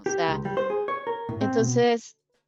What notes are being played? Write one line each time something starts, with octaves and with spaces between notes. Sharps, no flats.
G4
C#2
G3
C5
G#4
C#5
A#4
A2
C4
B2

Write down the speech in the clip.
O sea, entonces,